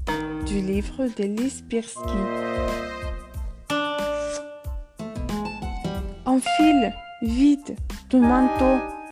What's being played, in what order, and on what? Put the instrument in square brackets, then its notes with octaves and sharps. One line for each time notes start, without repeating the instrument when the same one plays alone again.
[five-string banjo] D#3
[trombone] A#2 [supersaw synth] C5 D#5 [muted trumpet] E5 [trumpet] C6
[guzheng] D4
[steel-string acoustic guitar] A3
B2
G#3
A5
F#5
G3
[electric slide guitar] F5
[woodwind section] D4 D#4 G4 D#5 G#5